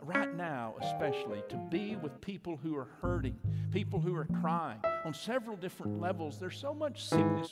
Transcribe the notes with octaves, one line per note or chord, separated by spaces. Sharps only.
C#4
D#3 G3 D5 F5 G5
G4 G#4 D5 F#5 G5
A#4 C5 D#5
F3 F4
D#4 F#4
C3 A#3 D#5
A#1 G#2 C4
G#2 D#3
D#3
F3 A#3
E5
G#2
G#2 D#3 E3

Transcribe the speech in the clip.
right now, especially, to be with people who are hurting, people who are crying on several different levels. There's so much sickness